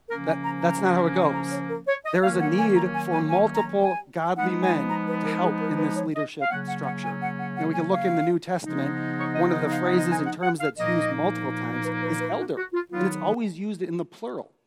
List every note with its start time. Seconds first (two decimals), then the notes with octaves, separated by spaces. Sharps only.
0.09 C#3 F3 A#3 C#4 A#4
0.27 G#5
0.45 A#5
0.63 A#5
1.16 G#5
1.34 A#5
1.52 C#5
1.70 A#4
1.88 C#5
2.05 D#5
2.23 D#3 F#3 A#3 C#4 F5
2.41 F#5
2.59 G#5
2.77 A#5
2.95 G#5
3.13 G#5
3.29 G#5
3.56 A#5
3.84 G#5
4.37 F3 G#3 B3 D#4 F#5
4.64 G#5
4.91 A#5
5.08 B4
5.26 A#4
5.43 G#4
5.61 A#4
5.80 B4
5.97 C#5
6.15 D#5
6.41 F5
6.51 C#3 F#3 A#3 C#4 F#5
6.69 F#5
6.86 F#5
7.04 G#5
7.22 F#5
7.39 F#5
7.57 F#5
7.75 G#5
7.93 F5
8.64 C#3 F3 G#3 B3 D#4
9.18 C#5
9.35 D#5
9.53 D#5
9.71 F5
9.85 F#5
9.98 D#5
10.12 G#5
10.24 F#5
10.42 F#5
10.61 F5
10.78 A#2 F3 A#3 D#4 D#5
11.85 B4
12.03 B4
12.21 B4
12.38 F#4
12.56 F#4
12.74 F4
12.91 D#3 F#3 B3 D#4 F4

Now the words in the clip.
That, that's not how it goes. There is a need for multiple godly men to help in this leadership structure. You know, we can look in the New Testament. One of the phrases and terms that's used multiple times is elder, and it's always used in the plural.